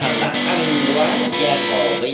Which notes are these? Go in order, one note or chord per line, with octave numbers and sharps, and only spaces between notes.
D3 A#3
B3 D4
F4 B4